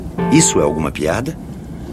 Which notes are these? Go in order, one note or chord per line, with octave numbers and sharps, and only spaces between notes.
F3 G4 A4
F3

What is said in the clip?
Isso é alguma piada?